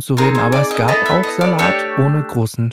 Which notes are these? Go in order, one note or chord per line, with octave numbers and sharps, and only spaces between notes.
C4 D#4 G#4 A#4
C5
D5
D#5
B3 E4 A4 D#5
E5
D#5
D5
A3 D4 G4 C#5